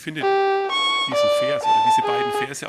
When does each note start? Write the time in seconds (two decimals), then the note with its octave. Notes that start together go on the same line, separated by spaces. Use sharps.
0.22 G4
0.72 C#6
1.15 D5
1.64 A5
2.03 G#4